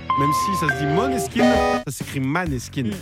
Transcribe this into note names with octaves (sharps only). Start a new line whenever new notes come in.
C6
G4 F5 G6
B3 G#4 D5 D#5 G5